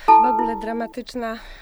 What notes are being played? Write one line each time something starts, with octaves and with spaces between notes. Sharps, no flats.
E4 A4 A5
B4
E4